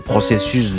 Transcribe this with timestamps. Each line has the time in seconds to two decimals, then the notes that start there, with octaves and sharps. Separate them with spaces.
0.10 C#4 B4
0.31 D4